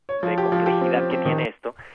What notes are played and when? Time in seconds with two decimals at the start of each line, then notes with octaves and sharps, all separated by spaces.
0.09 C#5
0.23 F3
0.38 G4
0.52 F3
0.66 G4
0.81 C4
0.96 C4
1.11 C4
1.25 D#3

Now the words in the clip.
complejidad que tiene esto